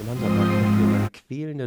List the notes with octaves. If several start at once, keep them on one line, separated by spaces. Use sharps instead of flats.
G#2 F3 C4 C6 D#6